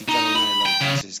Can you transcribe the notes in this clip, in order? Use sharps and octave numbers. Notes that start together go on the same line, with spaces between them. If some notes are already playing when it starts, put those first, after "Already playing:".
D#4
B5
G5
C#3